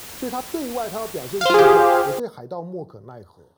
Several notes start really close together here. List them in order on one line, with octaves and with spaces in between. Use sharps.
F5 C5 F4 G#4 G4